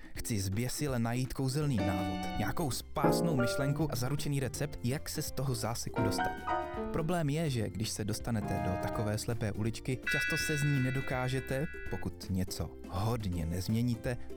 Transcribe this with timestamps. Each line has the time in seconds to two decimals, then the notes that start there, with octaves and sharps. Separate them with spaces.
1.79 F#3 D4 D#4 F#5
3.04 E3 A#3 D4 F4 G#4 C5
3.38 G4 D5 F6
3.68 D3
5.96 F#3 C4 E4 A#4
6.18 F#5 A#5 F#6 G6
6.47 F4 D#5 F#5 A#5 B5 D#6
6.77 A3
8.42 B2 D#3 G#3 D#4 F5 G#5
8.78 C2 F#2
10.07 F6 F#6 G#6 B6 D7 E7